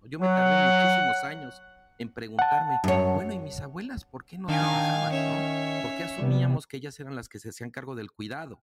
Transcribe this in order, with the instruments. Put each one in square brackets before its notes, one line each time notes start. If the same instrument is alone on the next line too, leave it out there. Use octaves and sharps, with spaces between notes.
[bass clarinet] F#3 [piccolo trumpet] F#5
[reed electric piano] F#5 A5
[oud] F#2 C#5
[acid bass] D#3 [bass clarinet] D4 [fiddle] F5 G#5
[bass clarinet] C#4 [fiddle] C#5 E5
[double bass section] C3 G3 B3